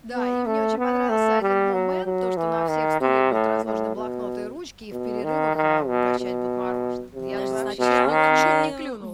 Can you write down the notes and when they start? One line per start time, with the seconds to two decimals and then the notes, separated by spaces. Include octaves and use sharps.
0.14 B3
0.46 A3
0.78 B3
1.10 A3
1.41 G3
1.73 F#3
2.05 F#3
2.37 E3
2.69 D#3
3.01 C3
3.32 A2
3.65 A2
3.96 B2
4.92 B2
5.24 D#3
5.55 D#3
5.87 B2
6.19 B2
7.15 C3
7.79 B2
8.10 D#3